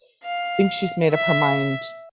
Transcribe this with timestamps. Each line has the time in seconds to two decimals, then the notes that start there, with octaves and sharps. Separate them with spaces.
0.24 F5
1.11 E5